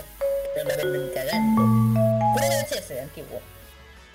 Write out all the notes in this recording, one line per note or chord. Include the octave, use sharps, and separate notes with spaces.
C#5
C5
F#4
A3
A#2
E5
G#5
C#5